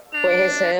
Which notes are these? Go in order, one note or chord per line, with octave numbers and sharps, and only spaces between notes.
D4 F7
D7